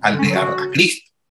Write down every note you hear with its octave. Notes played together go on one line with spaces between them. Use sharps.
D3
C#4
D3
F#3
F#4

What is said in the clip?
al negar a Cristo,